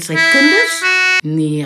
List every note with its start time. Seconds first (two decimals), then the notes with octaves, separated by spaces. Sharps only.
0.15 E4
0.83 F#4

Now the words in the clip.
sy kinders? Nee,